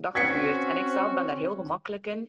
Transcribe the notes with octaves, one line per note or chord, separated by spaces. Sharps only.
C4 C#4 F#4 G#6 B6 C#7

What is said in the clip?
Dat gebeurt. En ik zelf ben daar heel gemakkelijk in.